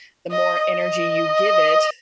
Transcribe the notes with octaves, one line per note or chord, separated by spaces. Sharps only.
D#5
D#5